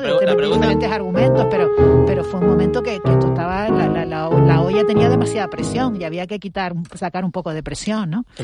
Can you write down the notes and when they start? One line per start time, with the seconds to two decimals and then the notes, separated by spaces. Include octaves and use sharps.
0.09 C5
0.30 G#4
0.51 D#2 D#3 A4
1.14 C2 C3 D#3 C5
1.35 A4
1.57 G#4
1.77 E1 E2 C3 D#3 G#4
2.41 D#2 D#3 G#4
3.04 C2 C3 E3
3.68 G#1 G#2 D#3 F#4
4.31 C#2 C#3 E3 A4
4.52 A4
4.73 G#4
4.94 A1 A2 E3 G#4
5.58 G#1 G#2 E3